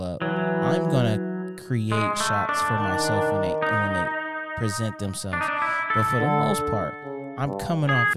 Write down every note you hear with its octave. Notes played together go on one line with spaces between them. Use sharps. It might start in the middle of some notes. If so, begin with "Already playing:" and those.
E3 F#3
G#3
A3
D4
D#3
D#4
D4
D#4
D4
E4
A4
D3
C#3
G2
G#4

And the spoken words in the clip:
up. I'm gonna create shots for myself when they when they present themselves. But for the most part, I'm coming off